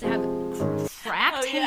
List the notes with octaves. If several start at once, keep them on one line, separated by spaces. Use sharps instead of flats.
C3 F3 G#3 C4
G#2 D#3 G#3 C#4